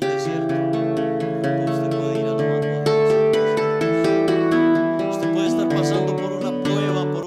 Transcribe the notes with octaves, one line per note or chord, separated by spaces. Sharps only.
C#3 G4
E3
C#3
A3
C#3
E3
C#3
A3
A3
A3
D3
D3
A3 A4
A3 G4
D3 B4
D3 A4
E3 A4
G3 G4
E3 F#4
B3 E4
E3
G3
E3
B3
D3
F#3
D3
B3
D3 D4
F#3